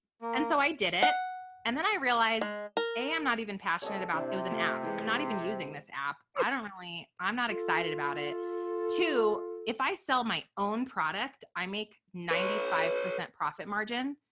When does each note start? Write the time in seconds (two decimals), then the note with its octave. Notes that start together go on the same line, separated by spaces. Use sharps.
0.22 A#3
1.02 F#5
2.41 G#3
2.77 A#4
3.82 C#2 C3 A4 C#5 D#5
4.14 C3 D4 E4 C5
4.51 A3 F4
4.83 E3 G#3
7.47 F4 A4
12.31 B4 C#5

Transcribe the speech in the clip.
And so I did it. And then I realized a i'm not even passionate about it was an app. I'm not even using this app. I don't really i'm not excited about it. Two if i sell my own product i make 95% profit margin.